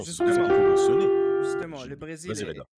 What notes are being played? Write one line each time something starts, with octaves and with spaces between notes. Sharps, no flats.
F4
G4